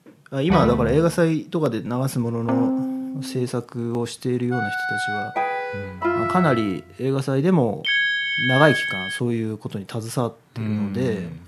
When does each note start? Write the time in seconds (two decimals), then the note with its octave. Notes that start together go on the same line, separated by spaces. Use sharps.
0.50 D2 F3 F#4 B4
0.63 D2 A3
2.49 C4
4.52 F#5
5.36 G#4 B4 G5
6.02 F4 E5 B5
7.85 G#6 C#7 G7